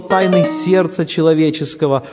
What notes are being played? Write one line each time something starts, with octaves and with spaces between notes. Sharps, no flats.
A#4
D#5
D5
D#4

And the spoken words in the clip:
тайны сердца человеческого,